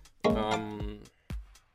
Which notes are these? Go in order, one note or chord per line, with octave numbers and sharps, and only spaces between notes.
G#3 A#3 C#4
F5 A5 D6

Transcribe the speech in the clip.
эм,